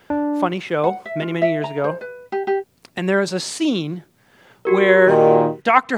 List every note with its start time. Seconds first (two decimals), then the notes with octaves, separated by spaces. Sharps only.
0.10 D4
0.84 F#5
1.05 E5
1.22 F4
1.42 E5
1.64 A#5
1.84 C5
2.01 B4
2.32 G4
2.47 G4
4.65 F#4 G4 A#4
5.08 A#2 D#3